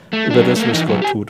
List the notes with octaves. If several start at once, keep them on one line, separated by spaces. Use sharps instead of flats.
A3
F#3 D4
A3 A#3
E3 D#4
B2 F#3
G4 G#5